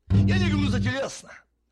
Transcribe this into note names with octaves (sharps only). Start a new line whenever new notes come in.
A#1 G2